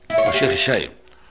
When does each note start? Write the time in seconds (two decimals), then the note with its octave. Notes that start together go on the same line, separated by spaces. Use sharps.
0.10 E4
0.18 C#5
0.26 F5
0.34 G4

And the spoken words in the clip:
والشيخ الشايب